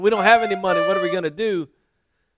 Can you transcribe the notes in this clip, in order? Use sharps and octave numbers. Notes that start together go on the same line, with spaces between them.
F5
D5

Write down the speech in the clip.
We don't have any money. What are we going to do?